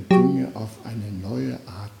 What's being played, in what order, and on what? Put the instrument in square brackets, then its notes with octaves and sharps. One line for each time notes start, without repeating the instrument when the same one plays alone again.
[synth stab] F#3 G4